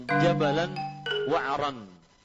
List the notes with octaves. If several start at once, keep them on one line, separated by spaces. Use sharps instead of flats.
D3 G3 D4 F5
G#5
G5
A#4
G#4